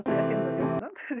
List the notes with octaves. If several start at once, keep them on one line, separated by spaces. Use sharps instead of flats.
C3 E3 A3 C4
C3 E3 A3 C4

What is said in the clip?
estoy haciendo yo, ¿no?